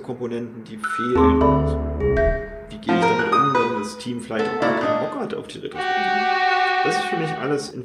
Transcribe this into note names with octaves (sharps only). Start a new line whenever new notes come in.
E6 F#6
D#2 C4 G#4 A5 C6 D6
D2 A4 D5 E5 B5
C2 G#4
D#1 E5 G6 A#6
F3
A#4
F#6
D#6
B4
B3 A4
A#3 E4 F#4 D5
A#2 D4 D#5
F#4 G4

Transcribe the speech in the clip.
Komponenten, die fehlen. Also, wie gehe ich damit um, wenn das Team vielleicht auch gar keinen Bock hat auf die Retrospektiven? Mhm. Das ist für mich alles in